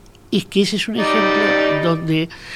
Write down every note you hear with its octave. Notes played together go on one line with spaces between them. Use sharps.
G3 D#4 D5